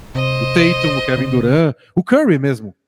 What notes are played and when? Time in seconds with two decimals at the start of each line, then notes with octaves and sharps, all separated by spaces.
0.15 C3 C5 D#5
1.18 C#3